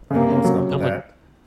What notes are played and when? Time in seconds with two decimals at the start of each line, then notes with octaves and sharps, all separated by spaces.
0.10 C#3
0.15 C3 A#3
0.29 C#3
0.44 F#3